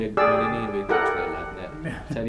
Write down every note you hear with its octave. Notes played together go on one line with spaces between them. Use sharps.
G4 G#4 D5 E6
E4 G4 A4 A#4 F#5